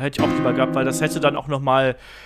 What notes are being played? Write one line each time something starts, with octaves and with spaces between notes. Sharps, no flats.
D#3 E3 C4 D#4 F4